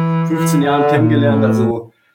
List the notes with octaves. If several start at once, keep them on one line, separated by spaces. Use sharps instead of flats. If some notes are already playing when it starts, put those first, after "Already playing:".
Already playing: E3
E3
D3
A#2
A2